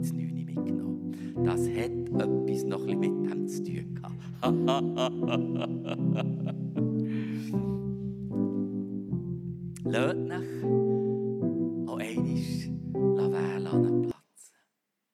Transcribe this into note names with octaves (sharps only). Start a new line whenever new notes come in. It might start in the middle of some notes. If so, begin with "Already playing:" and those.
Already playing: C3 E3 B3
G2 F3 B3 D4
E2 B2 B3 F4
C3 G3 C4 E4 G4
D3 G3 D4 F4
C2 C3 F3
F2 E3 B3 D4 F4
C3 F3 B3 E4
C3 E3 G3 C4
B2 A3 D4
D2 C3 G3
A2 G3 B3 D4
D2 C3 F3
B2 B3 E4 G4
B2 A3 C4 G4
A2 F3 B3 E4
E2 C3 E3 G3 B3
C3 G3 C4 G4
B2 B3 D4 F4